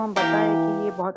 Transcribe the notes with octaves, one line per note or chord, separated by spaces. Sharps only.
E3 A#3 G4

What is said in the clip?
हम बताए कि ये बहुत